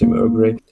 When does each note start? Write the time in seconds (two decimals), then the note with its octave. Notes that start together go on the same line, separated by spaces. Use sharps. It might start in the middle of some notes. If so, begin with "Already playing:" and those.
0.02 A#3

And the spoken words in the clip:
dem Earl Grey.